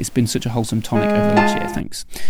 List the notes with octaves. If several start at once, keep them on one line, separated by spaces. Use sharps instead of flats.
G#3
F4 A5